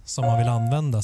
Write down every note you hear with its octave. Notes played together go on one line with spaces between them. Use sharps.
C#5 F5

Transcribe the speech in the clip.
som man vill använda